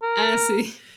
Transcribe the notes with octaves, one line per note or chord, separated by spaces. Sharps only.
A#4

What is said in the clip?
Ah, sí.